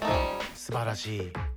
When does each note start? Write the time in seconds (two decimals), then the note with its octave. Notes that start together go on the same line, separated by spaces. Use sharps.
0.02 A3
0.05 D#4
0.08 F3
0.11 C#4
0.14 G3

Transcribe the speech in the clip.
素晴らしい。